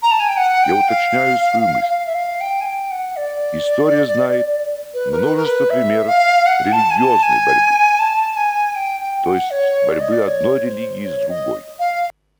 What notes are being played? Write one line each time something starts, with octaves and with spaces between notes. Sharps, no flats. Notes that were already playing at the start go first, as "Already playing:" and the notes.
A#5
A5
G#5
G5
F#5
G5
F5
F5
E5
F5
G5
G#5
G5
F#5
D5
B4
A#4
B4
A#4
B4
E5
F5
F#5
A5
G#5
A5
G#5
A5
G#5
G5
G5
F#5
C#5
D5
D#5
D5
C#5
C5
C#5
D#5
F5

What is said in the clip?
Я уточняю свою мысль. История знает множество примеров религиозной борьбы, то есть борьбы одной религии с другой.